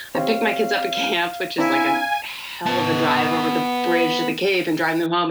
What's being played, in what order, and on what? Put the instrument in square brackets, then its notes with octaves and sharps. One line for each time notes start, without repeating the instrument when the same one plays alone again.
[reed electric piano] C4 G4 C#5 [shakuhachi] F5
[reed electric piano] C4 D4 A#5 [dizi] E4 [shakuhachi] F5 [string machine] G#5
[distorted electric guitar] B3 A5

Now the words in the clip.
I picked my kids up at camp, which is like a hell of a drive over the bridge to the cave and driving them home.